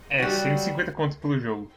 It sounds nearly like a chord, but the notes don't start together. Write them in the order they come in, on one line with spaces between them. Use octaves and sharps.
F#4 G3 F#3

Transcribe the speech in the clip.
É, 150 conto pelo jogo.